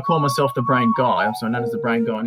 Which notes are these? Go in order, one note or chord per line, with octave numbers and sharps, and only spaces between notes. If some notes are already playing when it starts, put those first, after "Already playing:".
C#6
C#6
A#5
G#5
F#5
A#4
A#4
A#4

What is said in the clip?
call myself the brain guy. I'm so known as the brain guy on